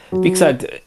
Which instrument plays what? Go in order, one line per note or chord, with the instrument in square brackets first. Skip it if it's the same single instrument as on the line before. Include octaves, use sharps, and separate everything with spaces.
[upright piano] F#3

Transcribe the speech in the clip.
wie gesagt,